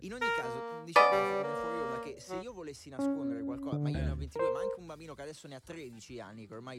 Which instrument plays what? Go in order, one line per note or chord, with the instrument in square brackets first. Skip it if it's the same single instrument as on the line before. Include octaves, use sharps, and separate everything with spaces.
[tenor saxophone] A#4
A#3
[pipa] B3 C#4 D5 [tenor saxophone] D#5
[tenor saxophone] G3
A#3
F#3
[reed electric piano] C#4
D3
D2
A#4 C5